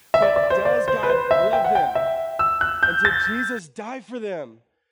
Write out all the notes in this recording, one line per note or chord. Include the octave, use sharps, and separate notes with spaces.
E5
D5
D5
C5
D5
C5
B4
C5
E5
G5
F#5
G5
E5
E6
F#6
G6
A6